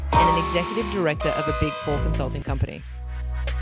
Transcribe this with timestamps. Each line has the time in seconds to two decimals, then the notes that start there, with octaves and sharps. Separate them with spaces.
0.13 A#2 G3 D#4 A4 C#6
1.21 B4 D#5 C6 D#6
1.84 A1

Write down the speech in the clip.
and an executive director of a big four consulting company.